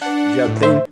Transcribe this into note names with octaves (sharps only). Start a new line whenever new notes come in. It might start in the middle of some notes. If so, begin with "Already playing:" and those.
D4 F#5
A2
C5 E5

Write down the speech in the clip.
já tem